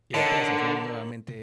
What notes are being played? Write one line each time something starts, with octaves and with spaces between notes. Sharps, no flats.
D3 D#3 C#5